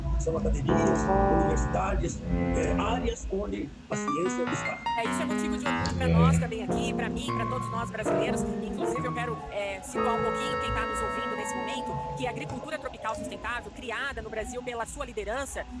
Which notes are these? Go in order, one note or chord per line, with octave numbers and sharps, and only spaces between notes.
D2 E3
G3
F2
G#3
D6
B3
A1
C7
A#5
F#2
G#3
E2
C#2 G#2 F3 G#3 A#3
A#2 C6 C#6
D4 F4 A#4 B4 D#5 E5
G3 G#3 A#3
E4 F4 A4 A#4
E2 D#3 C#6
A3 B4 C#5 A#5 D#6 E6
A5